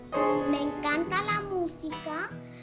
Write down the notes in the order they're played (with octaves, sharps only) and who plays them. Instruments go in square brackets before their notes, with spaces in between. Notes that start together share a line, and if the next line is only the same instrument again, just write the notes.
[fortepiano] D4 G#4 C5 C#5 D#5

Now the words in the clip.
Me encanta la música,